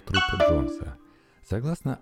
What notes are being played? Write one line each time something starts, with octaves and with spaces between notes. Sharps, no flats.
F#5 C#6 E6 F#6
D4 E4 D5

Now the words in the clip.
труп Джонса– Согласно